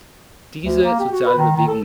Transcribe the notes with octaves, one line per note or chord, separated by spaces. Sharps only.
D2
A#3
G4
F#4
B4
D#3
D#3
A4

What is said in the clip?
Diese soziale Bewegung